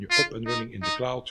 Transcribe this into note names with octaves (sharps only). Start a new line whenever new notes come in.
F4
D#4
D#4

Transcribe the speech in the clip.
je up and running in de cloud,